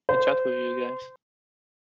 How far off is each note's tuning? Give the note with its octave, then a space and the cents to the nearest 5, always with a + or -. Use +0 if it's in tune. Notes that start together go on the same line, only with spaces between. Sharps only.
C5 -25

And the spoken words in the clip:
a chat with you guys.